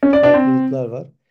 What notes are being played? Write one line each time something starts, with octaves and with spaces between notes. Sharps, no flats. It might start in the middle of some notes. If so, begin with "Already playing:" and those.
C#4
D5
D4
C4